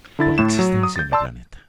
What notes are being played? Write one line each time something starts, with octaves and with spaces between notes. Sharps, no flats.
D3 E4 A6
A2 A3 E7
F#3
D#6
G6 A6
D5 A5 C6 E6